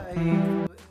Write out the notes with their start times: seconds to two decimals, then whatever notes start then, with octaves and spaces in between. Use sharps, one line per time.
0.16 E3
0.32 G3
0.46 E3